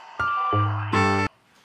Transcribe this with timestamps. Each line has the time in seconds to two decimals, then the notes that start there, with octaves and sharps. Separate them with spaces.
0.20 D6 F6
0.53 G#2
0.93 G2 G4 A4